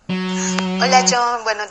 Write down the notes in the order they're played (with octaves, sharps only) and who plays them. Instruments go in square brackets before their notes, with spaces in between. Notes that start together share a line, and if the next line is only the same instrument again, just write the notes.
[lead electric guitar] F#3